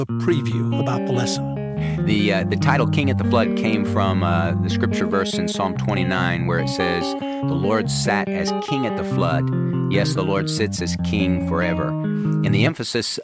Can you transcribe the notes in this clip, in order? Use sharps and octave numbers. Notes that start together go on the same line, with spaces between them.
A#2
A#2
A#2
C#4
G3
C#4
C#2
G#3
D#2
F3
F3
G2
D#3
G2
G2
A#3
G3
A#3
G2
G2
F3
G2
A#3
G#3
G#3
G#3
G#3
C2
C4
C2
C2
C#4
G4
C#4
C#4
C#3
A#3
C#2
G3
G3
G#4
G#4
G3
C3
C3
F3
C3
D#3
D#3
D#3
G2
F2
F2
C#4
F2
D#4
D#3
G#3
D#3
A#2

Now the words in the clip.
a preview about the lesson. The, uh, the title King at the Flood came from uh, the scripture verse in Psalm 29 where it says, The Lord sat as king at the flood. Yes, the Lord sits as king forever. And the emphasis